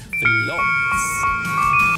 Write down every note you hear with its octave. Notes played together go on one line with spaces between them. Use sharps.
D7
F6 C#7
C#6
C#6
C#6
D6
D#7